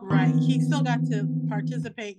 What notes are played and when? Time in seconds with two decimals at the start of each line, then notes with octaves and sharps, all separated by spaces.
0.10 D#3 E3 B3 C4